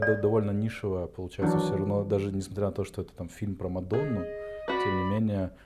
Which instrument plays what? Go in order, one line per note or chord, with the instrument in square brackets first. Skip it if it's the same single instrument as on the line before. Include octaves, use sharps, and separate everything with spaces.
[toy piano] D5
[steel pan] D#3 E3 F#3 D4 F#4
[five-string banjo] G#4 [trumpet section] D#5
[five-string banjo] F#4 B4 [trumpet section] D5 B5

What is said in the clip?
довольно нишевая получается все равно, даже несмотря на то, что это там фильм про Мадонну, тем не менее